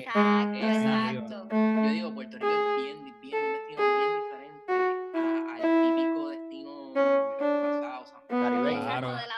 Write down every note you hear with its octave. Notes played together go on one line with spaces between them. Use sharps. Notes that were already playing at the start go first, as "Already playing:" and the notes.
G#3
A3
A3
G#4
A4
G#4
F#4
E4
E4
C#4
D4
B3